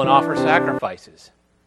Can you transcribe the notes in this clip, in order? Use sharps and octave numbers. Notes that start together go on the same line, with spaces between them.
E3 D4 E4
C3 C4